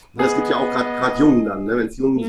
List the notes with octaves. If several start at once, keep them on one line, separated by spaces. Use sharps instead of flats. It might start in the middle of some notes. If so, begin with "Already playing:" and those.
B3 G#4 D#5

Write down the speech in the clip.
Ne, es gibt ja auch gerade gerade Jungen dann, ne, wenn es Jungen mhm.